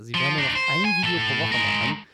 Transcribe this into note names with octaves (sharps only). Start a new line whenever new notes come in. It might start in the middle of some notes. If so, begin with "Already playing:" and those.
F3
D4 D#4
C5
G#5
A2 A4
G#3 A#4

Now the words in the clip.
Also sie werden nur noch ein Video pro Woche machen.